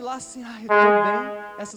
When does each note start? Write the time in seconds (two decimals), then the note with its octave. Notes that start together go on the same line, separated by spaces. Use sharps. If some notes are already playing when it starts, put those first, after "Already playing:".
0.70 G#3